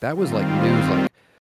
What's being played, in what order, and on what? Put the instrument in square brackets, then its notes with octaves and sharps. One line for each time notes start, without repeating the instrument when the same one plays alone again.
[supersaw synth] D#3 G3 C4 F4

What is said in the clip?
that was like news, like